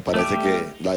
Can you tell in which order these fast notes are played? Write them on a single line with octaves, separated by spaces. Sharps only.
A3 G4 G3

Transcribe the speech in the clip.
parece que la